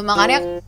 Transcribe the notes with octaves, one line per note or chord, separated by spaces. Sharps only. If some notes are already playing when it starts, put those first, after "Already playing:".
F3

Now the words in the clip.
Makanya